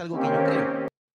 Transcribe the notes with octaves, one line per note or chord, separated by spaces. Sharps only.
D#3 A#3 C4 C#4 G4